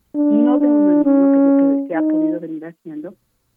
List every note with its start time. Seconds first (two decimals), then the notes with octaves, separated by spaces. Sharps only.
0.15 D4
0.61 D4
1.05 C#4
1.95 D#4